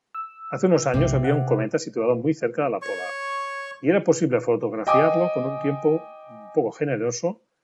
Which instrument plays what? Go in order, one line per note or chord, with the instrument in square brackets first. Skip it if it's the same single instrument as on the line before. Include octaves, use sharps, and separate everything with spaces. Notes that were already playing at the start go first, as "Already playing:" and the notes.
[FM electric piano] E6
[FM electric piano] B1 F2 G#2 [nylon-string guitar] C3
[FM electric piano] F#5
[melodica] C#5 C#6
[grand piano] D#5 G5 G#5 D6 D#6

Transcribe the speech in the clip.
Hace unos años había un cometa situado muy cerca de la polar y era posible fotografiarlo con un tiempo un poco generoso